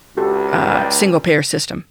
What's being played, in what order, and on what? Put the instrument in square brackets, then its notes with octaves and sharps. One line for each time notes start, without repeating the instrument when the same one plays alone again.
[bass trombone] C#2 [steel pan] F#4 G4 A4
[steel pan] D5 G5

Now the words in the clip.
uh, single payer system.